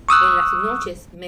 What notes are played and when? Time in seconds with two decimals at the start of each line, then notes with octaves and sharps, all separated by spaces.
0.09 C#6 D#6 E6 F#6